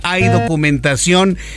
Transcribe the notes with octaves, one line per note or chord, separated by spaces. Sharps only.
A2 A#3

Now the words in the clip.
Hay documentación